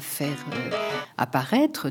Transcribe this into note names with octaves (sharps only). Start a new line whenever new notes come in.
B3 F4
A#3 C4
G#3 A#3 E4 G#4
F#3 B3 D4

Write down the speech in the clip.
faire euh, apparaître,